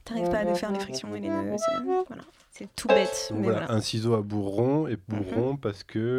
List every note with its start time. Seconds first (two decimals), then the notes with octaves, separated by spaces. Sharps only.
0.13 F3
0.38 F3
0.63 G3
0.84 C3
1.03 G#2
1.23 E4
1.46 G#3
1.61 E5
1.86 F#4
2.89 A4 C5 C#5 E5 G#5